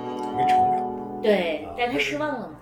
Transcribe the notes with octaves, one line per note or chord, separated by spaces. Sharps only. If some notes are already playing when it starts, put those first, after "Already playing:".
Already playing: B2 D3 G#3
D3 G#3 B3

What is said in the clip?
没成长。啊，对但她就是失望了嘛。